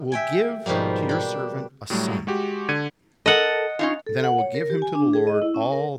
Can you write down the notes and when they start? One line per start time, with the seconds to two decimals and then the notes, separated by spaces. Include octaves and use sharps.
0.12 E5 G5 G#5
0.66 G#2 B2 F3 G3 A#3
1.09 D4 G4
1.90 A2 F#3 G3 A3
2.27 G#3 F#4 G4
2.69 D3 G#6 C#7 D#7
3.26 A4 A#4 D#5 F#5
3.79 C#4 D#4 F4
4.07 A4
4.24 F#5
4.39 C#5
4.55 A#4
4.70 G4
4.82 G#5
4.95 D4
5.13 G#4
5.27 D#5
5.42 E4
5.54 C#4
5.72 A#4